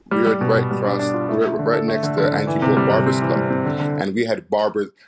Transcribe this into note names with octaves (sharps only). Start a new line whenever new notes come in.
G3
G3
B2
B2
G3
D4
D4
F4
A3
A3
D3
A4
A3
D3
D3
D3
E3
C3
G3
C3
C4
E3
G3
C4
D3
D3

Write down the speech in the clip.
We were right across, we were right next to Anti Broke Barbers Club. And we had barbers